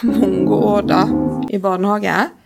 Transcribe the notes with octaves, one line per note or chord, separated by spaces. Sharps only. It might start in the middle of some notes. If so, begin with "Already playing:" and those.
D2 C#4
C3 D#3 C4
D2 A#3
C3 D#3
B3
D#2 C4